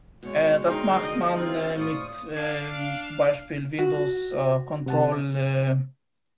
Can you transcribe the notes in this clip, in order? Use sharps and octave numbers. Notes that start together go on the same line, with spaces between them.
B2 G#3 C#5
D3 G#3 D4 D#4 G#4 A#4 G5 C6
B2 D#5
C4 D#4 F4
A2 C5 D5 C#6 D#6
D4 F5
F#4
C3 F#5 A5